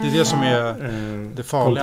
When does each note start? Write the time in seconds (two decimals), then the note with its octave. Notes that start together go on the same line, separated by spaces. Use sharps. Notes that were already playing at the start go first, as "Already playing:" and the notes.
Already playing: A3
0.25 C3 E3